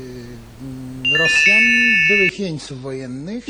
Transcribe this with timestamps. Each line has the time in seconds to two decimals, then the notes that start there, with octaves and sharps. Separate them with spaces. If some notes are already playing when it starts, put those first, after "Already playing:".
1.05 F7
1.15 A6
1.25 D#7
1.36 E7
1.46 C#7